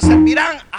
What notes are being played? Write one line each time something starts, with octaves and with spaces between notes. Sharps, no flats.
F2 D#4